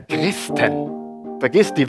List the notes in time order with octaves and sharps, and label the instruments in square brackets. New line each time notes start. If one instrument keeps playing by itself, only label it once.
[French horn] D#3 [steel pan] A#3 D#4 G4
[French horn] D3 [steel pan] A#3 D#4 G4
[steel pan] A#3 D#4 G4
A#3 D#4 G4
G3 D4 G4 C5 G5